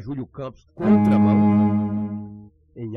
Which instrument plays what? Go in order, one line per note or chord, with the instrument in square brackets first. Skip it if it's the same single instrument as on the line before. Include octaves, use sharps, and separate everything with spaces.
[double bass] G#2 G#3